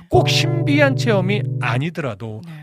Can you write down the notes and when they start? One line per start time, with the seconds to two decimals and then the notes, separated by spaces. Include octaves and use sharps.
0.14 B2 D3